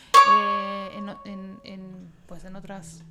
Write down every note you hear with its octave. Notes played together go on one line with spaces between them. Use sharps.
C#5 D6